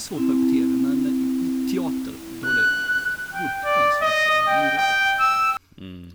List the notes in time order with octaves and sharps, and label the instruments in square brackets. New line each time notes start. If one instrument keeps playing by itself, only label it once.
[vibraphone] C4 E4
[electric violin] F#6
[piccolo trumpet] G5
D5
D#5
G5
G5
E6